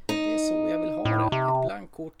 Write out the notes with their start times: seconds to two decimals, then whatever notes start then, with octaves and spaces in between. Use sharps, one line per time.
0.09 D#4
1.05 A2
1.32 C3